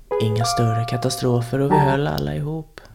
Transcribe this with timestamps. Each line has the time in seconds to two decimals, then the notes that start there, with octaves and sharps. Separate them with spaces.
0.11 G#4 B4
0.41 F5 D6
1.69 C#2 D3 F#3 G4 A5 A#5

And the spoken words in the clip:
Inga större katastrofer och vi höll alla ihop.